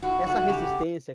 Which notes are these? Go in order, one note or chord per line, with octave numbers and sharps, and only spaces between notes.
A2 F#4
F#3 A3 F#4
C#3 G4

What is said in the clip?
essa resistência